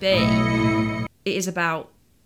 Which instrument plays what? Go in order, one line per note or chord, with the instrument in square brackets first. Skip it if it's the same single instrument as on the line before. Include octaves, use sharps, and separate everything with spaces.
[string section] B1 A2 E4 D#5 C#7